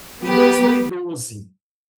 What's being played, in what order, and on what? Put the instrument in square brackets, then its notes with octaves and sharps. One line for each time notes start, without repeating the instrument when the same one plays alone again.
[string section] B3 G4 B4